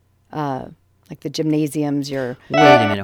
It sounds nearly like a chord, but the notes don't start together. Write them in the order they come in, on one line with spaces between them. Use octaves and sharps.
E5 F#5 D4 D5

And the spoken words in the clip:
uh, like the gymnasiums. Your Wait a minute.